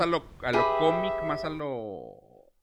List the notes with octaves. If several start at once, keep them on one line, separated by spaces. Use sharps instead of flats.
G4 G#4 B4 E5